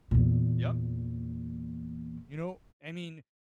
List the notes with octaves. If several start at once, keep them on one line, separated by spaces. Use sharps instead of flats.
E2 A#2